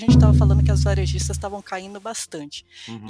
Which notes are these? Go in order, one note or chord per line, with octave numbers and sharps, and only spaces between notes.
D#2 C#3 A#3 B3